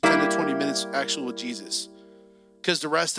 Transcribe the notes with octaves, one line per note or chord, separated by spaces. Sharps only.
G3 A#3 E4 G4 A#4 E5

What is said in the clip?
10 to 20 minutes actual with Jesus. Because the rest